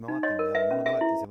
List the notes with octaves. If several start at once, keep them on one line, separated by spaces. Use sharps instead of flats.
D#4
C#5 D#5
A#4
B4 E5
C#4
G#4 E5
E4